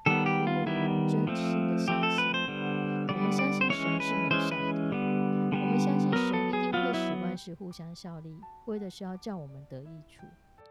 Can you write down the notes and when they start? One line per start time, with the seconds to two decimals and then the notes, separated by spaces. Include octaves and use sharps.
0.06 D#3 G3 B3 A4
0.26 G4
0.47 F4
0.66 D#3 G3 B3 E4
1.27 F3 A3 C4
1.88 F3 A3 C4 G4
2.03 A4
2.18 B4
2.34 C5
2.48 D3 G3 B3
3.09 D3 G3 B3 D5
3.39 D5
3.61 C5
3.69 E3 G#3 C#4 C#5
4.00 B4
4.31 E3 G#3 C#4 C5
4.51 B4
4.92 D3 G3 B3
5.52 D3 G3 B3
6.12 F#3 B3 A#4
6.34 A4
6.53 G#4
6.73 F#3 B3 F4
6.94 E4